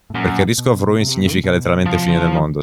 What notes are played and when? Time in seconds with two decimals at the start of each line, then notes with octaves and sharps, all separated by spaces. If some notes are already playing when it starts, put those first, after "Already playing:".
0.10 A2
0.14 F#2 A#2
0.58 B2
1.01 C3
1.44 B2
1.86 C3 F3
2.08 C#3
2.29 D3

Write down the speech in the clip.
Perché risk of ruin mm-hmm. significa letteralmente fine del mondo.